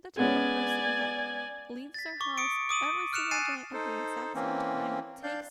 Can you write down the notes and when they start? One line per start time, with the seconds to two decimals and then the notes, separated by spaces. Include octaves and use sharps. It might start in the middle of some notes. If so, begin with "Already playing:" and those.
0.17 G#3 B3 C#4 D5 G#5
1.94 A6 B6
2.20 C#6 D6
2.38 D#6 C#7 D7
2.69 D6 D#6 D#7 F#7
3.12 D6 F6 F#6 C#7 E7 F7
3.31 G#5 F#6 A6 C7 D#7
3.73 D#4 A4 C5
4.35 E3 A#3 C4 C#4
5.23 D4 D5 F5 G6